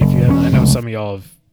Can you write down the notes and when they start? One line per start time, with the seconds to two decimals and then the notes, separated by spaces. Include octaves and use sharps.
0.01 F#1
0.28 E1 C#4
0.52 F1 C#2